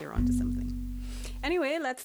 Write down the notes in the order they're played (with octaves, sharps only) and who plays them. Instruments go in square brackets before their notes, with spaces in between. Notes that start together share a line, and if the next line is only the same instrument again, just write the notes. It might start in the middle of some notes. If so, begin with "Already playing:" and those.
[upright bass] F#1 B3